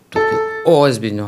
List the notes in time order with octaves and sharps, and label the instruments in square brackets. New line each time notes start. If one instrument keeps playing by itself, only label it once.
[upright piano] A4